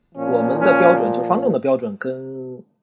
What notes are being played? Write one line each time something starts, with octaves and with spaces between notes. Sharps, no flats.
A#2 F3 C#4
C#4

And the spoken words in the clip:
我们的标准，就是方正的标准，跟